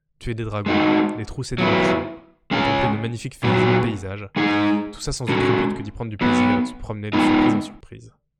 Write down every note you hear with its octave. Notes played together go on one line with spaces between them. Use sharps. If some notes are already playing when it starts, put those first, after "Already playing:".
G#3 D#4 F#4
F#3 B3 E4
G#3 C#4 G#4
A#2 F#3 B3 F#4
G#3 D#4 G#4
G#3 C#4 F#4
F#3 B3 F#4
G#3 B3 D#4